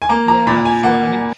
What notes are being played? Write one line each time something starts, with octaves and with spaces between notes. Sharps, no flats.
G#5
A#3 A#5
A#5
A#2 B5
G#5
A#3 F#5